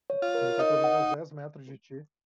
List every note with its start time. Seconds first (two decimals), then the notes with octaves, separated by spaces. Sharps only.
0.10 C#5
0.22 F4
0.35 A#4
0.59 D#4 D#5
0.84 F#5